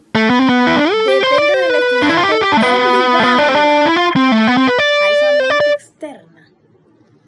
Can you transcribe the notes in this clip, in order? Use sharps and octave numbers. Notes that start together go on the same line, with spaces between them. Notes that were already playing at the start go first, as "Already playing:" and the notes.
A3
B3
C4
B3
E4
D4
A4
G4
C5
D5
C5
B4
D4
E4
F4
G4
A4
G4
D4
A3
B3
A3
B3
D4
C4
D4
E4
F4
C4
A3
B3
C4
B4
D5
C5
D5
D5